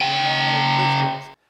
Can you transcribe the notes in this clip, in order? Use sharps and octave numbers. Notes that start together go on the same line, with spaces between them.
C#3 G5